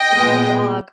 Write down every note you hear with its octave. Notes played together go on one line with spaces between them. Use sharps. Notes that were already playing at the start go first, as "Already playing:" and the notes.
Already playing: D#5 G5
A#2 G#3 B3